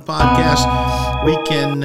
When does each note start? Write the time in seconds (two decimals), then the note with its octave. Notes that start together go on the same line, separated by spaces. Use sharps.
0.20 C2 B2 B3 C4 D#5 G#5
1.25 E4 A#4